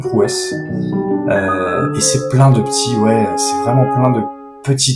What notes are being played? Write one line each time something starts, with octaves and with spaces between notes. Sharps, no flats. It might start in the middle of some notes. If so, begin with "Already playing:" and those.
F#4
A6
D#3
B1
G3
D4
G#6
D#6
E6
D3
C5
C#4 G#4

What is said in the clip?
prouesse. Euh, et c'est plein de petits, ouais, c'est vraiment plein de petits